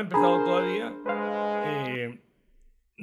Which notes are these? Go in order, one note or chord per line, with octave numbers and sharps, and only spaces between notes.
D4 G#4 A#4 C5 A#5 B5
G#3 B4 C5 F5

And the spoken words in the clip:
empezado todavía. eh,